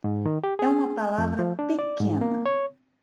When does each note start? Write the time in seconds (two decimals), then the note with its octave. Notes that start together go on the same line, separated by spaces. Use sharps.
0.04 G#2
0.26 D#3
0.44 G4
0.59 G#4
1.18 F2
1.39 F3
1.59 D4
1.79 D5
2.00 G#2
2.21 A#3
2.46 C#5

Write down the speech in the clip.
É uma palavra pequena,